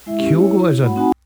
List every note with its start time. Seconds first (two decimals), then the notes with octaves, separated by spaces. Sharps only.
0.06 G#3 E4 E5
0.18 C#4 E4 G4
0.40 E4 C#5
0.82 A3 F#4 F#5 B5
0.96 C4 D#4 F#4 F#5 G#5 B5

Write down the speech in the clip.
Kyogo is a